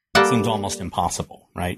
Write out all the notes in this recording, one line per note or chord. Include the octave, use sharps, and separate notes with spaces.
G3 A#3 A4 D5 F#5